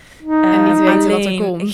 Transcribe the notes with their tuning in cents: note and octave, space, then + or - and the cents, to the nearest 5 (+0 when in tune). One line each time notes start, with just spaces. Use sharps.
D#4 +0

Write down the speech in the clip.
En niet Ehm, weten wat er alleen, komt.